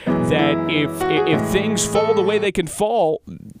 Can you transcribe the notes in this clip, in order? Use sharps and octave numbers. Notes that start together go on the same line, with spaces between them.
F#2 E3 G#3 B3
E4
F#4
G#4
A2 E3 G#3
A4